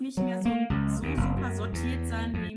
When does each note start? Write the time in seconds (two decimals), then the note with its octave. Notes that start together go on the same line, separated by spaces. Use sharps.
0.17 F#3
0.45 A#3
0.70 C#2
1.03 D#2
1.17 F#1
1.36 F#2
1.73 E2
2.34 F2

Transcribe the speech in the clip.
nicht mehr so, so super sortiert sein, wie